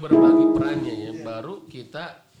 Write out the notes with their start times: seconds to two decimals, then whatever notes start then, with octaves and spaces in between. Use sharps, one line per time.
0.11 D#4 E4 G#4